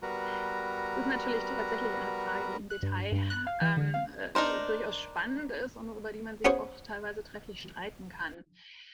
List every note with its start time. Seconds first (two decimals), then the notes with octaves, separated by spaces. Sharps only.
0.02 G3 B3 F#4 A#4 B4 A#5
2.70 F#6
2.83 G2
3.12 G2
3.30 F#6
3.47 F5
3.61 E3
3.77 D3
3.94 F5
4.35 D4 D#4 A#4 C5
6.45 B3 C#4 G#4 C5 C#5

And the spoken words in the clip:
Es ist natürlich tatsächlich eine Frage, die im Detail ähm, äh, durchaus spannend ist und über die man sich auch teilweise trefflich streiten kann.